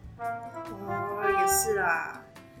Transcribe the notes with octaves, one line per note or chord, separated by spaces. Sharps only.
A#3
E4
F4
G4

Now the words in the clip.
哦，也是啊。